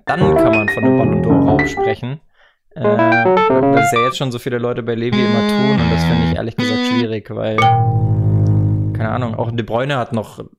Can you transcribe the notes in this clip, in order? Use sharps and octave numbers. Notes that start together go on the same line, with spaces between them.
A6
D#2
E4
D#7
A#6
C3
E1
F#1
D2
B6
G4
G#3
E4
G5
F#3
A4
C3
C#3
F5
D6
G#3
E2
B3
G#1 A#2 G5